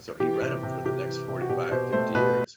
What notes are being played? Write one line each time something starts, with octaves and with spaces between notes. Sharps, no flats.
E3 G4
C3
C3
C3 G4
E3
C3
F#4
B2 G4
B2 C5
A3 C5
B2 B4